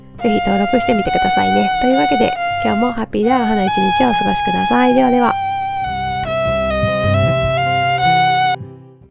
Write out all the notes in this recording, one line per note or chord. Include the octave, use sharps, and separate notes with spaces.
F5
F#5
F#5
F5
F#5
G#5
G#5
G5
F#5
E5
D#5
E5
F5
F#5